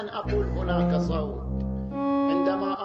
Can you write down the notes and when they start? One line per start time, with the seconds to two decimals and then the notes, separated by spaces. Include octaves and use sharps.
0.24 B1
0.66 F3
1.06 C2
1.42 C2
1.94 C#4